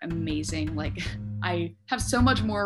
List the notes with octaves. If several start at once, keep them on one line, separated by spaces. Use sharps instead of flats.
G#2
G2
F#2
G2
G2
G#2
G#2
G2
F#2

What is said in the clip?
amazing. Like i have so much more